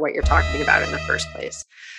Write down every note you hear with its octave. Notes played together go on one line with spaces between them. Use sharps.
D#2 D#5 E5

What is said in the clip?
what you're talking about in the first place.